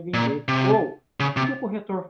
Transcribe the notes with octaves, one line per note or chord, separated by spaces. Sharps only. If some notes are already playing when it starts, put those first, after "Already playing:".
A#2
C3
C#3
C3